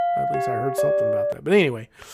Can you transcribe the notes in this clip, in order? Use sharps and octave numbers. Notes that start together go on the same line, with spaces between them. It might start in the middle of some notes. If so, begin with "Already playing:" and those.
Already playing: F5
G4
D5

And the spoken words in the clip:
at least I heard something about that but anyway